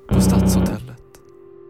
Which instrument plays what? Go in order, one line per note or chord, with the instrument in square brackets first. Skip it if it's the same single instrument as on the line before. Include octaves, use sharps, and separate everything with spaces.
[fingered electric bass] B1 F#2 F#3 G3